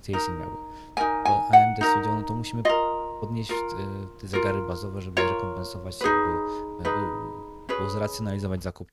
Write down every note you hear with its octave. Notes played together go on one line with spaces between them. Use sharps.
D#4 A#4
D#4 A#4 G#5
G#5
F#5
D#4 A#4
F4 A#4 D#5
F4 A#4
F4 A#4
F4 A#4 C#5
D#4 G#4 B4
D#4 G#4 B4
C#4 G#4 B4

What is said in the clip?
tracing miały. To AMD stwierdziło, no to musimy podnieść e, te zegary bazowe, żeby zrekompensować jakby, e, uzracjonalizować zakup